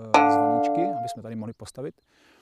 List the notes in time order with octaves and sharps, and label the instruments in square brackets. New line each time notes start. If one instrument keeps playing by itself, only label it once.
[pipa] D3 [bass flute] F5